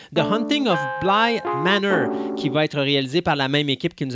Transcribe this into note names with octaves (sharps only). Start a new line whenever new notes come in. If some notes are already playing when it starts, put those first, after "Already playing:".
A3 D4
C5 G#5 G6
F4 G#4 C6
A3 C#4 D4 F#4 G4